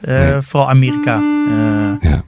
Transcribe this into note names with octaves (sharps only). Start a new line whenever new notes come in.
D4
D4